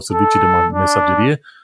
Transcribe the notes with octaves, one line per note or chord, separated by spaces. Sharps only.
A4
D4